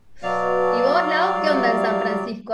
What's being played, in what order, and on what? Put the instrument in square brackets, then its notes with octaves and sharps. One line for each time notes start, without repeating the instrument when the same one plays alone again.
[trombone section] B2 [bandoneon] F#3 D5 [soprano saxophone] F5
[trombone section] G3 E4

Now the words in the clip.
¿Y vos, Lau, qué onda en San Francisco